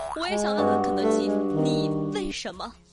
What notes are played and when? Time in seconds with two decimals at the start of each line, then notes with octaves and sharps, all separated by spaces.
0.30 G#3
0.58 G2 F#4
1.02 A3
1.25 G#3
1.53 D#3